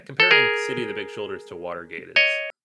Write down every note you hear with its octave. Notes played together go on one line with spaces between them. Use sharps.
A4
G#4 A#4
C#5 D#5